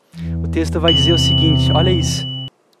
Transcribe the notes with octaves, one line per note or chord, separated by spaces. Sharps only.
E2
C3 F#7